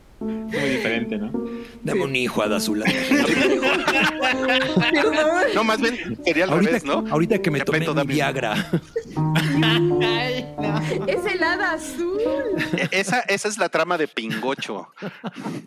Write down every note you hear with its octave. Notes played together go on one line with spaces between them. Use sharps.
A3
A3
A#3
A3
C4
A3
A#3
C4
D#4
C4
D#4
D#4
D4
A3
G3
D#3
D#3
D#3
D3
D3
D#3
G3
F4
D#4
D4
D#4
D4
D#4